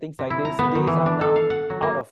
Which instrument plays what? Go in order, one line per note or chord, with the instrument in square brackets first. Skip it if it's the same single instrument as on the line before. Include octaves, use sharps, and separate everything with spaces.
[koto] C3
E4
A#5
B3
D#3
E3
D4
A4
F5
F#5
F#3
A#3